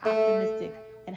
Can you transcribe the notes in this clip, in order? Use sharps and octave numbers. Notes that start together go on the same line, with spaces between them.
A3